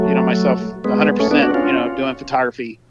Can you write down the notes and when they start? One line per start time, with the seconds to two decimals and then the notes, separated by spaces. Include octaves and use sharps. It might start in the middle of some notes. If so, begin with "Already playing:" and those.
Already playing: F#3 A3
0.84 G#3 B3
1.20 A3 C#4
1.31 B3 D4
1.42 D4 F#4
1.54 C#4 F4